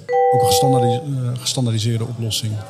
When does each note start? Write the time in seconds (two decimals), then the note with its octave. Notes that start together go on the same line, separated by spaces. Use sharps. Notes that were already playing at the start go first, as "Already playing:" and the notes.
0.09 B4 G5